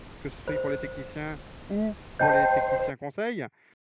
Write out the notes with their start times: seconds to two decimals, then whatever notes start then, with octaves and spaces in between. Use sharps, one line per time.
0.48 C5
2.20 C5 D#5 G5 A5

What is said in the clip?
que ce soit pour les techniciens ou pour les techniciens conseils,